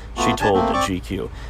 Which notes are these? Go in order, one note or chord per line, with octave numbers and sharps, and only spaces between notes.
A3 B3 F4 F#4
D4 G4 G#5 A5
A3 A#3 C4
C4 D5 C#6 D6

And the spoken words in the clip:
she told GQ.